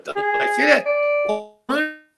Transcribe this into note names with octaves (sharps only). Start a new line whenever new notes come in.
G#4
D5